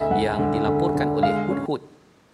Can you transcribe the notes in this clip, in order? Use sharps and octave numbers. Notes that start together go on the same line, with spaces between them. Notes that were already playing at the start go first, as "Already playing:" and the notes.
Already playing: D2 D3 D#5 E5
E1 F#5
D3
D3
D3
G#3 F5
C#4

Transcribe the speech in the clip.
yang dilaporkan oleh hud-hud